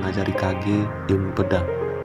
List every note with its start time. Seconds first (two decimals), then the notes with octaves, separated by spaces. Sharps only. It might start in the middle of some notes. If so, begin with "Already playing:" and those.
Already playing: A#2 G#3 D#4 G4
0.35 C5
0.70 F2 C3 D#3
1.41 C#5
1.55 C5
1.68 A#4
1.81 G#4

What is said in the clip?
mengajari Kage ilmu pedang.